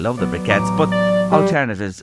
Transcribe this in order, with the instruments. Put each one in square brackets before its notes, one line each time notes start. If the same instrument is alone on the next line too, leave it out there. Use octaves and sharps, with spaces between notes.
[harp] F#3 B3 D5
A1 A#5 D6
[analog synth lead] D5
G3